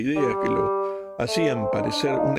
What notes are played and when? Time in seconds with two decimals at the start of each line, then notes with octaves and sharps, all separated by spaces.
0.16 G3
1.28 A3
1.56 C4
1.72 D#4
1.84 D4
2.07 F4
2.12 D#4